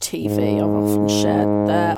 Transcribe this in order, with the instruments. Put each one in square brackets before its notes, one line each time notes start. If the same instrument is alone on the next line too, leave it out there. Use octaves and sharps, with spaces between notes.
[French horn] G#2